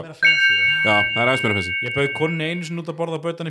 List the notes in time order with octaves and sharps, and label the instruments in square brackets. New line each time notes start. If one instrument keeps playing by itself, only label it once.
[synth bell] G6 C#7 F7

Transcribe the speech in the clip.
já. Já, það er aðeins meira fensi ég bauð konni einu sinni út að borða bautan